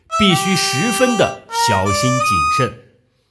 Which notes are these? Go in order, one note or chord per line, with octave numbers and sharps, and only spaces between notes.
E5
G4
A#4
D5
D#6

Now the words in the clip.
必须十分的小心谨慎。